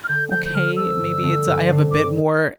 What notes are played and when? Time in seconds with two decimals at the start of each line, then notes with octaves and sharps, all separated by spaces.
0.04 F6
0.09 D3 G6
0.31 F3 A3 G6
0.45 G6
0.55 D3 F6
0.77 F3 A3 E6
1.00 G2
1.23 D3 A3 C4
1.46 G2
1.68 D3 A3 C4
1.91 G2 D6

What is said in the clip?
okay, maybe it's I have a bit more